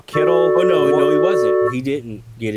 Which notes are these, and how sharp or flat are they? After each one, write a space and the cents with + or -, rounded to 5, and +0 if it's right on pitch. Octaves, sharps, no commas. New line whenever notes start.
F#4 +0 A4 +0 D5 +15